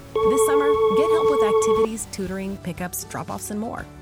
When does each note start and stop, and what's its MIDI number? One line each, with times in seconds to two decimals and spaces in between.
0.16 1.85 69
0.16 1.85 85